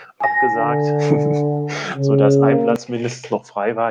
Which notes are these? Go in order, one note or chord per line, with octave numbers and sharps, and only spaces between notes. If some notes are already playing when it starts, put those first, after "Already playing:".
G#5 A#6
D3
C#3
A#3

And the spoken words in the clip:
abgesagt, sodass ein Platz mindestens noch frei war.